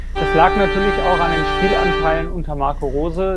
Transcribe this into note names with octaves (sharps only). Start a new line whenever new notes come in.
D3 G4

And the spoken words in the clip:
das lag natürlich auch an den Spielanteilen unter Marco Rose.